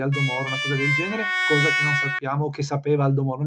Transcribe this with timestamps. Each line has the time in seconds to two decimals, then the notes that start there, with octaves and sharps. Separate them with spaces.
0.13 C#5
0.46 D5
0.78 C5
1.11 F#4